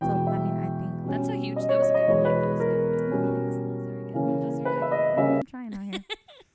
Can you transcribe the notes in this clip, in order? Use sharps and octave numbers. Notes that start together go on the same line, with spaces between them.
E2 B2 G#3 B3 G5
E5
B2 G3 C#4
D#5
C#5
D#5
D#5
E2 B2 G#3 B3 C#5
B4
A#4
B2 G3 C#4
C#3 E3 A#3 C#4
B4
E5
D#5
C#3 G3 A#3 C#4 E5